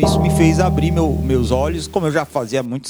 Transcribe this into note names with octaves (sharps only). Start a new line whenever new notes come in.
D#2 D#3 G3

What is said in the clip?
isso me fez abrir meu- meus olhos, como eu já fazia muito